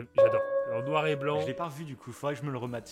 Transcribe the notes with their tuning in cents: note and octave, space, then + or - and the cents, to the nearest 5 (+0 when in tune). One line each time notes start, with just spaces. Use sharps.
C#5 -15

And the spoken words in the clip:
j'adore. En noir et blanc. Je l'ai pas revu du coup, faudrait que je me le remette.